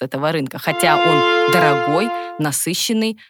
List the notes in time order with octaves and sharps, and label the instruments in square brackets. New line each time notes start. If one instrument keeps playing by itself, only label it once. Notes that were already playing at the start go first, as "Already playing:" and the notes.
[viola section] F4 A4 F5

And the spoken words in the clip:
этого рынка, хотя он дорогой, насыщенный,